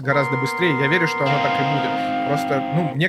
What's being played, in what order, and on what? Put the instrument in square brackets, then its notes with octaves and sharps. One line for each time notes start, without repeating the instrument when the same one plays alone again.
[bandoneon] B3 A#4 [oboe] C6
[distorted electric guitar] C4 D#4 [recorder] F5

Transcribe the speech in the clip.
гораздо быстрее. Я верю, что оно так и будет. Просто, ну, мне